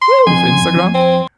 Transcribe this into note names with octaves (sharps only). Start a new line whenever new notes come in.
C6
F2 G#5
C4